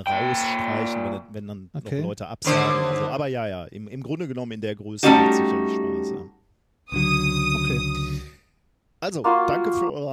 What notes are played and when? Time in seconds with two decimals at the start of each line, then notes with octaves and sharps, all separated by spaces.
0.07 A#2 G5
2.44 D#2 D3 C5
5.03 G3 A3 C#4 D#4 F#4 G4
6.92 C#2 D3 F#3 D#6
9.24 A#3 F4 F#4 C6